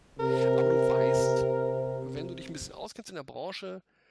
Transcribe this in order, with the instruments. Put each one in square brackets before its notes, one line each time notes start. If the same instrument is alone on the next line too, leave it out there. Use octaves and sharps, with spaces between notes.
[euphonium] C3 [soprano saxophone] A#4